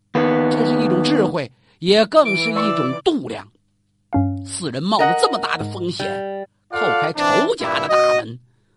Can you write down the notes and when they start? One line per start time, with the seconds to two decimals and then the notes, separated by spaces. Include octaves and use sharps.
0.15 D#2 B3
2.25 E3 D7
2.55 D5 D6 E6
4.13 G2 C#4 F5
4.99 A#4 D#5 F#5
5.60 G#2
6.00 G3
6.72 F4 A4 D5 F5 F#5
7.16 E3 C4 D4
7.60 G2 A#2 G3 E4
7.89 B2 F#4 D#5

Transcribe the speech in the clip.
这是一种智慧，也更是一种度量。四人冒着这么大的风险，叩开仇家的大门，